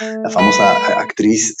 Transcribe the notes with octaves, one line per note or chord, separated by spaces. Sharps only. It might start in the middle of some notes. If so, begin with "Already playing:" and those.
Already playing: A3
B4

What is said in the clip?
la famosa actriz.